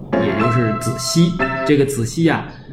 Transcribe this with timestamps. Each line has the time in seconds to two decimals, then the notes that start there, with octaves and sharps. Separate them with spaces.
0.13 G#2 F3 A3 C4 C#4
0.40 E5 C6 E6 E7
1.39 C3 E5 E6 A6 E7